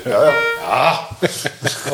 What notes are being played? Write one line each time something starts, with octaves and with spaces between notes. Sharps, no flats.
A#4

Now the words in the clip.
Ja, ja. Ja.